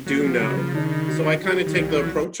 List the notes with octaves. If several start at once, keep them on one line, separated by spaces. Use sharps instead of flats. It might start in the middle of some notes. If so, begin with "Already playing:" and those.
F#3 A#3
F3
C#3 F#3
F3
D#3 D4
F#3
G3
D#3
C2
E3
F#3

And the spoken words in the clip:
do know. So I kind of take the approach